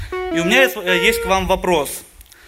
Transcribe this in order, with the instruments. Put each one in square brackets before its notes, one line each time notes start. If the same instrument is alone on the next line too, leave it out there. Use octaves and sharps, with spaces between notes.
[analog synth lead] F#4
E4
F#4
A#4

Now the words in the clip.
И у меня есть, э, есть к вам вопрос–